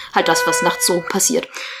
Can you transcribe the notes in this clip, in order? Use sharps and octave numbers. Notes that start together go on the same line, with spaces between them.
B4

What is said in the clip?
Halt das, was nachts so passiert.